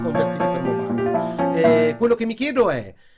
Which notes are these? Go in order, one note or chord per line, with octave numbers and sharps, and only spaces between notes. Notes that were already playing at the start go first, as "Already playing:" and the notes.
Already playing: A#2
F3 C#5
F3 C#5
A#2 G4
A#2
G4
F4
F3 E4
F3 C#4
A#2 E4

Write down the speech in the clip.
convertiti per mobile. Eh, quello che mi chiedo è.